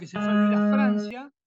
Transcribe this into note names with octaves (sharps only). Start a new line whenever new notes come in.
G#3